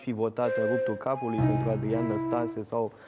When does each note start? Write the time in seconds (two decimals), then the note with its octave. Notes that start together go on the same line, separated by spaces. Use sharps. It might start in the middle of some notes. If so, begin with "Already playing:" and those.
0.43 C5
1.13 G#5
1.38 C2 D#4
1.91 E4